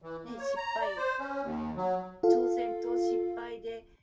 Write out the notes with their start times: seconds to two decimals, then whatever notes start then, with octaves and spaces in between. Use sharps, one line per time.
0.02 E3
0.25 A#3
0.39 C#5
0.57 A#5
0.81 D5
0.97 C5
1.19 C#4
1.42 D#2
1.76 F#3
2.23 F4 A4 F5